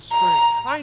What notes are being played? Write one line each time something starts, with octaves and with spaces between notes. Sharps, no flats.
A#5